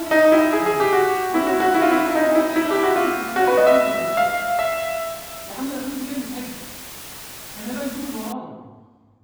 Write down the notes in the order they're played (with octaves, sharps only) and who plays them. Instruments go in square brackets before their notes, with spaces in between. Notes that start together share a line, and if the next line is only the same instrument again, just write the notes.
[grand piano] D#4
E4
G#4
G#4
G4
F#4
E4
F#4
F#4
E4
F4
E4
D#4
E4
E4
G4
F#4
F4
F#4
B4
D#5
E5
F5
E5